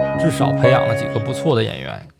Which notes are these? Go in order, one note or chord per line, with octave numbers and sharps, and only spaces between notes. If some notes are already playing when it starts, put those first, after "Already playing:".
Already playing: C#2 D#5
C#2
C#3
C#5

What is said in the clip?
至少培养了几个不错的演员。